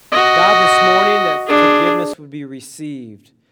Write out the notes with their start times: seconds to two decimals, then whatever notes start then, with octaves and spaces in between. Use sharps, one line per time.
0.12 F#4 D#5
1.47 D4 G#4